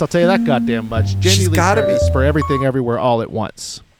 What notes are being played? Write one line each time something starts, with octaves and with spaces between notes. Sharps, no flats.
A#3
G2
D5
E2
C#6